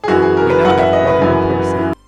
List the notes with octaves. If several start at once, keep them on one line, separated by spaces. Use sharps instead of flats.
G#4
F#2 E3 F#4
G#4
A#4
B4
F#2 E3 F#5
E5
D#5
B4
F#2 E3
E3